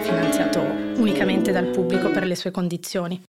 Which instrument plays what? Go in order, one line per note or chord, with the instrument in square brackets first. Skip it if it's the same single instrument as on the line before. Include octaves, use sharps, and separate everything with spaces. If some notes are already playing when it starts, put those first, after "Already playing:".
Already playing: [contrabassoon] G#2 [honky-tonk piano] G#3 A3
[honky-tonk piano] C#4
D4
[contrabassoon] C#3 [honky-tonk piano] D4
[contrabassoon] B2
A2
B2
[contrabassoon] F#3 [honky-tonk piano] F#4
[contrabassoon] E3
D3